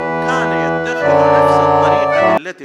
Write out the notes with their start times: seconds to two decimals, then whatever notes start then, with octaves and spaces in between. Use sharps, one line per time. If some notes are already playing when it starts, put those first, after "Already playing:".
Already playing: E2 E3 B4
0.95 E5
1.00 F#2 D3 F#3 D5
2.11 F#5
2.17 A2 F#3 E5